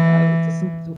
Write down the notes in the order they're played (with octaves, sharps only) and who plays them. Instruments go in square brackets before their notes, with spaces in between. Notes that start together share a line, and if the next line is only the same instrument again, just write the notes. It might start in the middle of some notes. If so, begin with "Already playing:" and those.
Already playing: [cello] E3